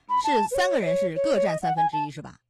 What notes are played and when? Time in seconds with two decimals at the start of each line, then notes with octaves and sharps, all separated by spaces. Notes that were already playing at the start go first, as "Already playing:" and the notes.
0.09 B5
0.24 A5
0.51 B4
0.54 C#5
0.81 D#5
0.85 C#5
1.15 C#5
1.35 C#5
1.46 D#5
1.62 F#5
1.76 G#5
1.92 A5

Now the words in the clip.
是三个人是各占三分之一，是吧？